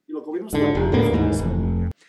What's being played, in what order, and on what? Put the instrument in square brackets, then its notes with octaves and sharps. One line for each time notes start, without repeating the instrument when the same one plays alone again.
[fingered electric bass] G#2 D3
F1
D2 A2 A#3 B3
D#2 G#2 E3
F1